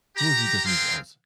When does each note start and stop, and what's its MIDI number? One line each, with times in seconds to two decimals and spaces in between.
0.15 0.64 67
0.15 0.64 82
0.65 0.96 60
0.65 0.96 68
0.65 0.96 70
0.65 0.96 77
0.65 0.96 79
0.65 0.96 84